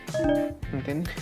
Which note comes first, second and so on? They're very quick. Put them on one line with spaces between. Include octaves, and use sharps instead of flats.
D#5 E4 D4 D5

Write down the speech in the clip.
¿Entiendes?